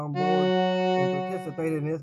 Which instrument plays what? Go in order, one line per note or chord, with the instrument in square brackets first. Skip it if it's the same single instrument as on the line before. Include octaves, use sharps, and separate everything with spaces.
[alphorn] F#3 [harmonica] F#4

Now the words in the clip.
on board and participated in this